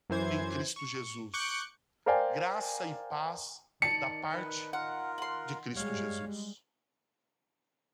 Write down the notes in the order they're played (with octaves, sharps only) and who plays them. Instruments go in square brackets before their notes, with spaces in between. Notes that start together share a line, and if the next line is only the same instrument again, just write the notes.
[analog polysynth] F#2 E3 C5 G#6
C#6
C#6 D6 F#6 G6 C#7
[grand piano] A#4 C5 D5 F5 G5 G#5
[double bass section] D#3 [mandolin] D5 A5 [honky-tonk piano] C#7
[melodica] B4
[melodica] F4 A#4 [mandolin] F#5
[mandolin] F#5 C6
[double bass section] G3 G#3 [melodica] C#5 F5